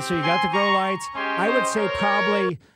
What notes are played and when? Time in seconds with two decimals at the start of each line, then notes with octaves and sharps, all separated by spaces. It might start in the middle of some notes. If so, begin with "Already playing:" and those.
Already playing: C4 G4
0.23 G#5 C6
0.53 A#5 C#6
1.15 G#3 C#4 G4 G#5 C6
1.45 C5 D#5
1.76 A#4 C#5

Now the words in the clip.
so you got the grow lights. I would say probably